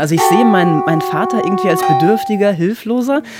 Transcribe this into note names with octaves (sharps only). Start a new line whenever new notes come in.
F#4 G4 A4
D#5 G5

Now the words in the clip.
Also ich sehe meinen, meinen Vater irgendwie als bedürftiger, hilfloser.